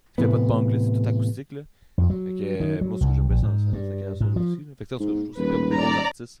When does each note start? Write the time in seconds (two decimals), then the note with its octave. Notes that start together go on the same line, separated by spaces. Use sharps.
0.18 A2 C3 E3 B3
1.98 F2
2.10 F#3
2.60 D#3
2.81 F#3
3.01 C2
3.30 A#1
3.43 G#2
3.73 G2
4.21 G#2
4.36 F3
5.00 G#2
5.37 D#1 B4
5.75 D5 A#5